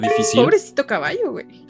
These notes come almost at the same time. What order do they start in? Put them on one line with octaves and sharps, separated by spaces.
F5 G#4 A4